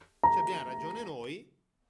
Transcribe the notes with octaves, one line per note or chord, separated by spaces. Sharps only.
A#5